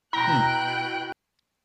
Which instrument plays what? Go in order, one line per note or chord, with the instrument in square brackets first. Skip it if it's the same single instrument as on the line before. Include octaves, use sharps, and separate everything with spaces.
[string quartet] B2 G5 F#6 [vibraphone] E4 [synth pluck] A#5 A#6